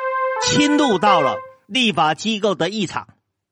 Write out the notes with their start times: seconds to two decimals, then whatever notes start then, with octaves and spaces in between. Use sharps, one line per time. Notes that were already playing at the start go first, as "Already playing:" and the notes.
Already playing: C5
0.36 A4
0.42 B4
1.07 C5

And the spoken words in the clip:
侵入到了立法机构的议场，